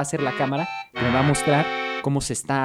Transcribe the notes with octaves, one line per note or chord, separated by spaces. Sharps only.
G#3 F#4 G#4
G5 A5 E6
E2 B2 D#3 F#4 D#5 F#5
C4 F#4 A4 C5 F#5 G5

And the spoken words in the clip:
a ser la cámara que me va a mostrar cómo se está